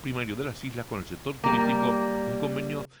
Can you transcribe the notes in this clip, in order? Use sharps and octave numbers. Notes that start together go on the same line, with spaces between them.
G3 A#3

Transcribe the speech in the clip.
primario de las islas con el sector turístico, un convenio